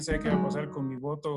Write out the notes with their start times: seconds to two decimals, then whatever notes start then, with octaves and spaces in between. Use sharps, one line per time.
0.11 G#3 D#4
0.25 A3
0.30 F#3 G#3